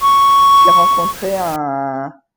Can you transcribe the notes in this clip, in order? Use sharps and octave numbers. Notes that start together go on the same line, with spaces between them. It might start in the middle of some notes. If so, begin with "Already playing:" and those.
C#6